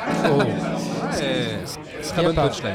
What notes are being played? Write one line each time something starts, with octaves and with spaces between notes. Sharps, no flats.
E3 F#3 A3 C#4 D4 F#4